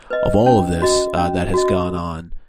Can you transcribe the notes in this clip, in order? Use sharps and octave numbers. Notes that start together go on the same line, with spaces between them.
B4 D#5
C#4
F#4 D#5
C#4
F#4 D#5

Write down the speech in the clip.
of all of this uh, that has gone on.